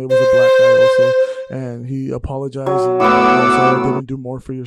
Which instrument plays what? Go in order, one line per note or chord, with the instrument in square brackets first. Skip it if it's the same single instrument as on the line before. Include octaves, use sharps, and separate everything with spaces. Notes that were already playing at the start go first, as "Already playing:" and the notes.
[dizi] C5
[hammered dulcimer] F#3
[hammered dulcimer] A2 B3 [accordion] F#5 D6 E6